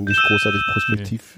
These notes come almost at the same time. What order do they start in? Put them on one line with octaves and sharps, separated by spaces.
G6 E7 G7 E6 D#7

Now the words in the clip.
nicht großartig prospektiv